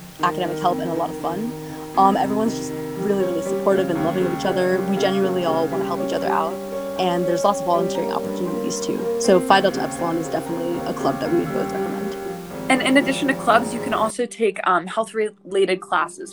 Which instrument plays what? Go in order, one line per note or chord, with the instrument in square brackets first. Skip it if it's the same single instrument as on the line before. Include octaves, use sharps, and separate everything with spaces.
[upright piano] D#3
D#3
F2
D#3
D#3
D#3
D#3
F2
C3
D#3
D#3
G3
C#4
G3
C#3
D#2
C#3
C#3
G3
C#3
C#3
C#3
G3
C#4
G3
C#4
C#4
C#4
C#4
C#4
G3
A#3
G2
A#3
A#3
A#3
C4
D#2
C#3
C4
C#3
C4
D#2
C#3
D#2
G3
G3
G3
F3
G#1
G#1
F3
F3
G#2
G#2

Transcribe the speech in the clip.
academic help and a lot of fun. Um, everyone's just really, really supportive and loving of each other. We genuinely all want to help each other out, and there's lots of volunteering opportunities too. So Phi Delta Epsilon is definitely a club that we would both recommend. And in addition to clubs, you can also take um, health related classes.